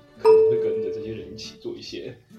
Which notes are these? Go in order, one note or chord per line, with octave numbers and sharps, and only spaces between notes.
A4 A#5